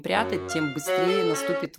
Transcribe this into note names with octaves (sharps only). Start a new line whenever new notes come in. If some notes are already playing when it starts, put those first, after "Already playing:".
F#2
F5
F#3
A4
C#4